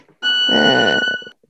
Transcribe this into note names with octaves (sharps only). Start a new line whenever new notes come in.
F#6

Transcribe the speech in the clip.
Eh,